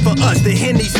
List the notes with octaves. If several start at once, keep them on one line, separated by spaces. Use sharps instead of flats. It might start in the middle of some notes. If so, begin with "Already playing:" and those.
E3
C#4
A#2
F3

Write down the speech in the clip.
for us, the Hennies